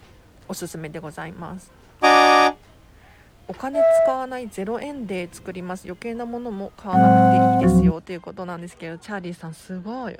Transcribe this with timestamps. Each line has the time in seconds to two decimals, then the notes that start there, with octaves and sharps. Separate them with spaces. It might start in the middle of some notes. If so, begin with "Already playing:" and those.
2.03 D4 F#4 D#5 G#5 A#5 D6
3.74 E5
6.93 A2 F#3 G#3 C4 F#5
7.63 D2 F3 F#3 F#4